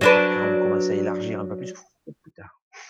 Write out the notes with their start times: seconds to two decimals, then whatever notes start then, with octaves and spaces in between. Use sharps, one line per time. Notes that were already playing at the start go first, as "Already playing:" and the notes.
0.01 F#3 D4 B4